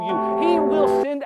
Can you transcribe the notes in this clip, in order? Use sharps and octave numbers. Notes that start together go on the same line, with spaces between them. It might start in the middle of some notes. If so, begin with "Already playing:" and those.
Already playing: A3
C3 F#4
F#3 A3
C3
E3 A3 C4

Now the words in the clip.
you. He will send